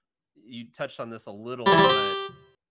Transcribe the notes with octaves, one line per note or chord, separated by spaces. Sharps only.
G3
E3
G3
C4
G4